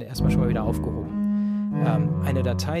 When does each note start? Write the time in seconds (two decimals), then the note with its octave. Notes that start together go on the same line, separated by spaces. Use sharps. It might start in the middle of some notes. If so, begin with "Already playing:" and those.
0.15 G#1 E2
0.61 D#2
1.06 G#3
1.72 D3 E3
2.07 F#2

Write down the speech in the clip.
erstmal schon mal wieder aufgehoben. Ähm, eine Datei,